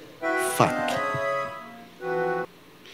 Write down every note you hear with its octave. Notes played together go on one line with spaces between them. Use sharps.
E4 F#4 B4 E5 G5
B3 C4 D4 C5 D#5 F5
C#3 C#5 E5 B5 D#6
A#3
E3 F3 C4 F#4 B4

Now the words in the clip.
fato.